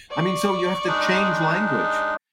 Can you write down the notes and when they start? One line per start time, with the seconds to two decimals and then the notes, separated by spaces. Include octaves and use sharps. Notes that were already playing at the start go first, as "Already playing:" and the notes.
0.10 D5 C#6
0.87 G#3 D4 D#4